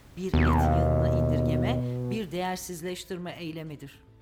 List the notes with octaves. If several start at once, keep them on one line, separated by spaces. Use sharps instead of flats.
D#2 B2